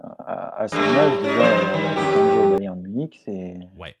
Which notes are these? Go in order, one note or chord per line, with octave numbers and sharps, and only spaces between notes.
F#2 G3 A3
C#4 D#4
F3 C5
D#3
F2 G4